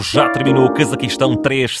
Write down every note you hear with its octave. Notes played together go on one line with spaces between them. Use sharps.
E4 C#5 D5 F5
A3 C#4 D4 F4 G4 A#4
D#4